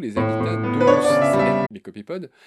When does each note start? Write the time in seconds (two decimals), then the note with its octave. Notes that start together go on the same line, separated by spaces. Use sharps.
0.17 A2
0.40 A2
0.63 B3
0.80 B4
0.87 D4 C#5
1.04 D5
1.10 C#3
1.21 E5
1.33 G3
1.39 E5